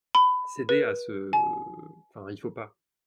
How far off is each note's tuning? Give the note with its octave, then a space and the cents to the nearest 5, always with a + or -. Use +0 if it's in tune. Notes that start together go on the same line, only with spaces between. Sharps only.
B5 +20
B4 -35
G#5 +35